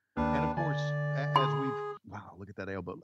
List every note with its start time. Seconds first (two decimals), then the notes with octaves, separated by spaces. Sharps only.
0.17 D#2 D4 B4
0.57 D3 D5 G#5
1.36 G#4 C6